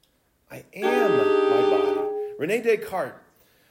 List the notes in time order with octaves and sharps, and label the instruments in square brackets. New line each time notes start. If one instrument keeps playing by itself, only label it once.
[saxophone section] D4 D#4 G4 [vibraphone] G#4 G5